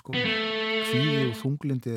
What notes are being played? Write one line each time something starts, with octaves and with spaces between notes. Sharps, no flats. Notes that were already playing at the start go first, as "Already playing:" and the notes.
B3
A3